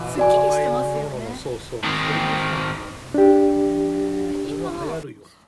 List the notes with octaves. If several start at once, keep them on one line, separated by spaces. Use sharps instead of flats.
F#4 D5 G#5
D#3 C4
D4 G4